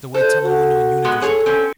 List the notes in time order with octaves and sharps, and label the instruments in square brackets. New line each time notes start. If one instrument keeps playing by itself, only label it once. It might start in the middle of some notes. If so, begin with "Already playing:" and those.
[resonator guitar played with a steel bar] A4 [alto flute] C5
[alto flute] F#4
[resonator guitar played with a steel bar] G#3 B3
[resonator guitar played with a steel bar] G#4 C#5 [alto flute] A4
[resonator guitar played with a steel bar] C4 C#4